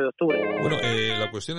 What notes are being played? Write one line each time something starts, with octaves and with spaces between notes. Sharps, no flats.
F2 G#2 D5
C5
D5
C5
G4
F4
G#4
G4
F4